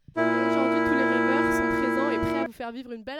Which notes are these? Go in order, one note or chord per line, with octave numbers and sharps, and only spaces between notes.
A#2 E4